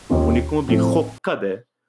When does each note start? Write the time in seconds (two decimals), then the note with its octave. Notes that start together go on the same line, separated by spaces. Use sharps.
0.10 D#2 D#3 G#3 C#4 F4
0.69 A2 F3 A3 C4